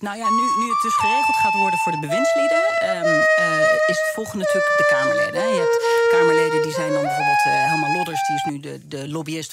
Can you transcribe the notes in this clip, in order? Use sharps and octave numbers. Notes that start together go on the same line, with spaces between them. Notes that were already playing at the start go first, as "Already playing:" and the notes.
C#6
D6
D6
A5
E5
D#5
D#5
D5
C5
A#4
A#4
C5
C#5
F#5
G#5
G5